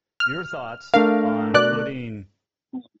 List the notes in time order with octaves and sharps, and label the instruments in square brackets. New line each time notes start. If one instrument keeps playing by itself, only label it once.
[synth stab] F6
[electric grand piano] A3 D4 A#4 [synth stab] F5
[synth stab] B2 D5 F#6